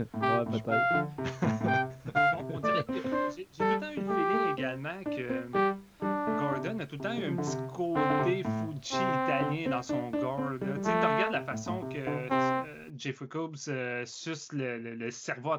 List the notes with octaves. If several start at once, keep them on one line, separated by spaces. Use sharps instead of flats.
A2
C3 G4
A2
C3 F5
F3
D3
C3
A2
A2
C3 G5
D3 F5
C3
A3 D5
C4
C4
D4 C5
G3 A4
G3
A3 G4
A3
C4
D4
C4
G3 G4
G3 D4
A3
C3
C3
G3
F3
D3
C3
D3 C4
D3
C3
A2
C3 C4
D3
C4
D4
D4
C4
G3
G3
F3 A3
C3
A2
A2
C3
D3
C3 C4